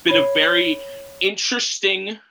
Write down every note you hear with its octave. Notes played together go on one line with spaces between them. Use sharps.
C#5 B5